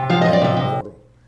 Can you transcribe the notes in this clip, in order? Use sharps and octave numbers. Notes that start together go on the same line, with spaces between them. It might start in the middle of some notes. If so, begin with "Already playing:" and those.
Already playing: C3
F3 F5
F3 D#5
D5
C3 D#5
C3